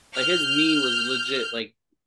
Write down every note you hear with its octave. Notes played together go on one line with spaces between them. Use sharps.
F6 G6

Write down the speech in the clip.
Like his knee was legit, like